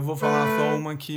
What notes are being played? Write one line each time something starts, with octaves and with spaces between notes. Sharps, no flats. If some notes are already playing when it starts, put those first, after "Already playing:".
A3 B4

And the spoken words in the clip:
vou falar só uma que